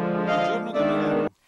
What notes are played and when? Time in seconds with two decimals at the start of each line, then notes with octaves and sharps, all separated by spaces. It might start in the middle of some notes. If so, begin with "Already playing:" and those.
Already playing: D3 F3 G#3
0.27 D#5 F5
0.74 D#3 G#3 B3 D4 D5 E5